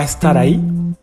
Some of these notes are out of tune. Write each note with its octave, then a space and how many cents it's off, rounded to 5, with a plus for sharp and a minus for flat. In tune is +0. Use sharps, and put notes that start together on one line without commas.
F3 -30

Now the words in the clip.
a estar ahí